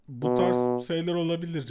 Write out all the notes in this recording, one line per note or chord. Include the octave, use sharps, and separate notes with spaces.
B2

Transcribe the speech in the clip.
Bu tarz şeyler olabilir.